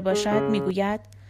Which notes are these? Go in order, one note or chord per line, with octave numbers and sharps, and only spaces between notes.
G#3 G#4
C#3 C#4